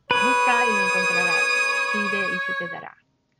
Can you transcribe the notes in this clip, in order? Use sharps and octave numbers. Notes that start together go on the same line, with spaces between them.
B4 C#5 D#6